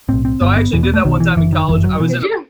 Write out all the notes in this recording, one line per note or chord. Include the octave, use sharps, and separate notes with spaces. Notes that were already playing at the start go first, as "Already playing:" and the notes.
B1 A2 C4
C4
G1 G2 B3
B3
E1 E2 B2 E3
B3
A3
B1 B2 D#3
E3
F#1 F#2 E3
D#3
G1 F#2 E3
F#3
B2 E3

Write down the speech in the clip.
So I actually did that one time in college. I was Did in a you?